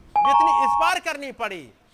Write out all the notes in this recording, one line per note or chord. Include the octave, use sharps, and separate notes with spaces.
G#5
C#6
A#5